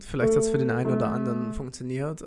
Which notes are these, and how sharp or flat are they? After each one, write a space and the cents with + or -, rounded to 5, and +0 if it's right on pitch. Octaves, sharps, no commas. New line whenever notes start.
A3 +20
A3 -35